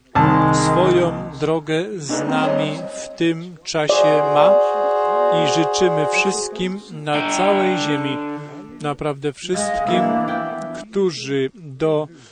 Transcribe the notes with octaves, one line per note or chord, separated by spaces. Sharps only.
C2 D#3 G#3 A5
A#3 B3 D4 D#4 G#4 A4
A#3 C4
G3 C5 C#5 D#5
F#4 G#4 C5 D5
D3 G5
G#3 D#5 F5
E3 A#3 D4 E4
B3 E4 G5